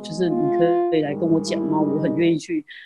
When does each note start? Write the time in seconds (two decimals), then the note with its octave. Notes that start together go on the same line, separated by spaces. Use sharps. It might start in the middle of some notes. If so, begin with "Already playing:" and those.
Already playing: B2 G#3
0.28 F4
1.06 G#2 D#3 G3
1.45 E4
1.84 D#4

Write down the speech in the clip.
就是你可以来跟我讲，那我很愿意去。